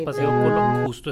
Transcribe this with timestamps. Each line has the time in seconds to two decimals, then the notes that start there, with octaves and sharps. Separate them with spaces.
0.12 B2 G#4
0.34 G#3
0.56 B2